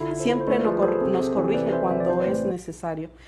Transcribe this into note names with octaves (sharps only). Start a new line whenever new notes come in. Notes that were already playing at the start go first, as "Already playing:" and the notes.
Already playing: D3 E4 F4 A4
E4
A4 C5
E4
C5
A3 B4 D5
F3 G#4 B4
G#4 A4 C5
C3
C3
E3
C3 B4 D5
E3 C5 E5
C3 E5
D5
E3 C5
B4 D5
A2